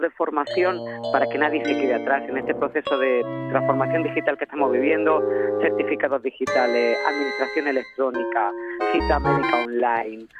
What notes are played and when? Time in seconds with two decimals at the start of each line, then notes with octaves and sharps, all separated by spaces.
0.47 A#2 D5 D#5
1.04 D5 E5
1.65 D4 A4
2.28 C2 A#2 B3
2.87 C#5
3.23 C3 E4
3.57 E5
4.58 G#2
5.09 G4
6.47 G#4 C5 D5 B6 C7
8.14 F4 C#5 A#5 G6
8.80 E4 G#4 C5 D#5 F#5 C#7
9.00 C2 A#5
9.24 D3 C#4 F4 A#4 F6 A6
9.43 E4 G5 C6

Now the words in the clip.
de formación para que nadie se quede atrás en este proceso de transformación digital que estamos viviendo, certificados digitales, administración electrónica, cita médica online,